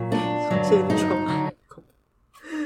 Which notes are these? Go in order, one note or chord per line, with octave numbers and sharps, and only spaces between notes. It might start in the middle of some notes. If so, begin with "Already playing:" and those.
Already playing: A#2 F#3
D4
G2 D3 F#3
D#4
D3 F#3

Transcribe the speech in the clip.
哎，千疮百孔。